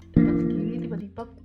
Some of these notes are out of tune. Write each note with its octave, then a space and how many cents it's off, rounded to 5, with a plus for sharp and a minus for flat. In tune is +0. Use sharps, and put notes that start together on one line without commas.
F3 -45 A#3 +0 D4 +0